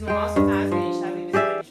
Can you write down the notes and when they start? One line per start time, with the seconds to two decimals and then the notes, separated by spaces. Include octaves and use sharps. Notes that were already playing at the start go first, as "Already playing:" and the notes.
0.08 G#3 G5
0.36 G2
0.71 F3
1.33 G4 G#4 D5 E5